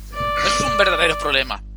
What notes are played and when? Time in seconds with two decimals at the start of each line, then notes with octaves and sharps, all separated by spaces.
0.14 D5